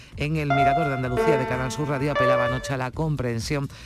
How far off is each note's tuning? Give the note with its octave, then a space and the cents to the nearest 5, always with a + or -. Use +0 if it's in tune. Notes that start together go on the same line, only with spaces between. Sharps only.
F5 -10
A3 +20
D5 -25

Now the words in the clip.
en el Mirador de Andalucía de Canal Sur Radio apelaba anoche a la comprensión